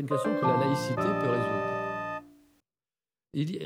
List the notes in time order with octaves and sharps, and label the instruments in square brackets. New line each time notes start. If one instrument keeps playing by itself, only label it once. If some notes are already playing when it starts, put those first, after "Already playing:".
[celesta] C5 C#5 C6 [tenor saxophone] D#5
[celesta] D4 B4 [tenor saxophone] C5 [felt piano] D5
[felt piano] A#2 D3 F3 [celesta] A5 D6
[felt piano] A#1 [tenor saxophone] G3 [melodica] D#5 A5 [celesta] D#6 E6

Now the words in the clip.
une question que la laïcité peut résoudre. Il,